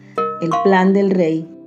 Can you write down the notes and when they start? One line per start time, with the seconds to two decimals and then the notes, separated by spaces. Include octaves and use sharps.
0.18 A#4 D#5
0.51 F5 C6 C#6